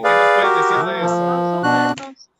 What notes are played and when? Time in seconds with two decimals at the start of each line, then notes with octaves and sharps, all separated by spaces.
0.04 G#4 B4 D5 F5
0.43 F#4 G4 A#4
1.00 F3
1.63 B2 D4 F#4 F#6